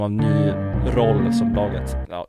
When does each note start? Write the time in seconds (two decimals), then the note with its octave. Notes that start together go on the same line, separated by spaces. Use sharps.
0.19 D3
0.51 G2
0.73 B1
0.96 C#3
1.20 A#3
1.54 C2